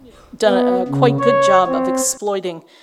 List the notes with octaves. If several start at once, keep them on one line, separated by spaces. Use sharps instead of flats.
B3
C#3
C#5
C4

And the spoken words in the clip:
done a quite good job of exploiting